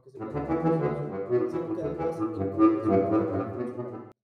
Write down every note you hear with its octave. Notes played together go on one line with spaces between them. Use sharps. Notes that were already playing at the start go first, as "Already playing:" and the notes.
A2
D2 D3
E2 E3
E2 E3
D2 D3
G2
B2
A2
E2 E3
A2
D2 D3
E2 E3
A2
G2
A2
A2
G2
A2
G2
G2
A2
B2
B2
A2